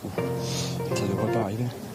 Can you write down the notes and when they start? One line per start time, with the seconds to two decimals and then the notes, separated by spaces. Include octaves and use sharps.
0.18 F2 C3 F3 A#4 D5
0.80 A#4
0.91 C2 A#2 F3 G4 C5
1.18 C5
1.27 F4 A#4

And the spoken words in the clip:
Quoi. Ça devrait pas arriver.